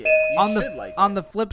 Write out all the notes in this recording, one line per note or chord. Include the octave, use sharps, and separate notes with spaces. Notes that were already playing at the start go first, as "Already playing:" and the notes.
D#5 D#7 E7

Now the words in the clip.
it. You on the like on it. the flip